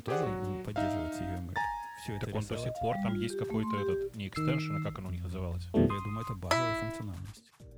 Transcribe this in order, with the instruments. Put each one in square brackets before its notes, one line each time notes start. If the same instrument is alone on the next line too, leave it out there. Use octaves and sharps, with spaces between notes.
[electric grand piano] G4 G#4 C5 D5 F#5
F#3 F#4
D#4 E5 F5
G#5 A#5 A6
[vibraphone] D#5
F5
G3
F4
G4
A3
C6
G4
[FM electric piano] D#3 E6 C7
F2
F2 B2 D#3 F3 G3 A3
C6 D#6
[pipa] E4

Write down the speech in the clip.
тоже поддерживается UML все это Так он до сих пор там есть какой-то этот, не экстеншн, а как оно у них называлось? Да я думаю, это базовая функциональность.